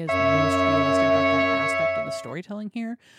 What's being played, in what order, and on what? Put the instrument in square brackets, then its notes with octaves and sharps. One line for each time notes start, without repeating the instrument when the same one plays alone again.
[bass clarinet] F#2 [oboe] C#5 [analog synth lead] E5